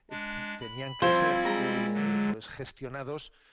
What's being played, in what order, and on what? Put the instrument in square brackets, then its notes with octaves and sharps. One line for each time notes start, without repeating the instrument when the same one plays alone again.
[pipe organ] G#3 D4
B5
[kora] F3 [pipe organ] G3 C4 E4 [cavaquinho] C5 [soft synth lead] G#6
[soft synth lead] G#3 [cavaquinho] A#5
[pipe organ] D3 F#3